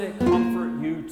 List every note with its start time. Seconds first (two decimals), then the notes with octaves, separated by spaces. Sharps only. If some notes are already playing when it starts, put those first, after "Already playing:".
0.20 B3
0.26 F4
0.32 A#3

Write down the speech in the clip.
it comfort you